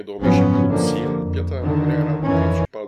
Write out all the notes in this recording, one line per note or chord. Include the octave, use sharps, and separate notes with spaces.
F#1 G#2 F3 F#3 B3 C#4
D3 F3 A#3
F2
D3 D#3
F2 D#3 E3 C#4